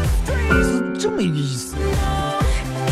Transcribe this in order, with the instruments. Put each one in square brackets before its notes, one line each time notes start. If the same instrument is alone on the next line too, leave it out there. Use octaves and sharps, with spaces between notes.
[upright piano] F#3 C4 A4 F6 F#6 D7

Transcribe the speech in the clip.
是这么一个意思。